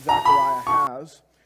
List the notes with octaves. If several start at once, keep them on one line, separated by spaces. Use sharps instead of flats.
A#5
B5
C#6